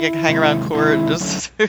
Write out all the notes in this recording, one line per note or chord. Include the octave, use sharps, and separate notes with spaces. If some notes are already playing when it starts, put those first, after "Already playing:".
Already playing: E4
C3 D#3 G#3 C4
C3 D#3 G#3 C4 E4
D3 F#3 A3 C#4 E4